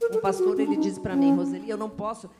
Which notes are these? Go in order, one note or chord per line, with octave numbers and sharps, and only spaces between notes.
A#4
A4
G4
F#4
C#4
D4
D#4
C#4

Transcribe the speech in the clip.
Um pastor ele disse para mim, Roseli, eu não posso.